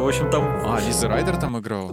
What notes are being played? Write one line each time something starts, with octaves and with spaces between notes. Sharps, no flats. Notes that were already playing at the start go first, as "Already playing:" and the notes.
Already playing: C2 C5
C3 B4
F3 A4
C2 G#4
C2
C3
F3
C2
F3 F4
F3